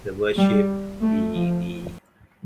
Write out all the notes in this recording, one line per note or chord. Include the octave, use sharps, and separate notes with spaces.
G3
A3
F3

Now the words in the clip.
the worship, the the you